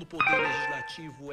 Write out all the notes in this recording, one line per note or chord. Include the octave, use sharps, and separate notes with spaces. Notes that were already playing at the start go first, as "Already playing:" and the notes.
D#6
G5
C5
A#4
A5